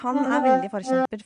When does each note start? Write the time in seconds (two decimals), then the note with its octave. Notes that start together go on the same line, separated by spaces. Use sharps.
0.13 D4
0.22 C4
0.31 D4
0.40 C4
0.86 C4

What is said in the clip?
han er veldig forkjemper